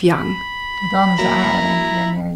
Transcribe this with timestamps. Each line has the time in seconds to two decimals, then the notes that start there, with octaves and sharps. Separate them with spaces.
0.16 B5
1.19 F#3 A#3 E4 A#5